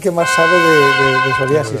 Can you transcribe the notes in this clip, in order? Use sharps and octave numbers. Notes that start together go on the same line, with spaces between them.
C5 F#5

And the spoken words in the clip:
que más sabe de, de- de psoriasis.